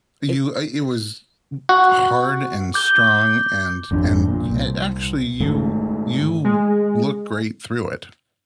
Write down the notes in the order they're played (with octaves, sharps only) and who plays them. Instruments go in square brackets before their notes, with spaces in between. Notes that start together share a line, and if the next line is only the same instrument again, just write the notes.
[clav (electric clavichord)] F#4
[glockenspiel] D6 G6 G7
[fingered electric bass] G#1 F2 D4
A#2
C2
G#2 D#3 A3
[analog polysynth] G#3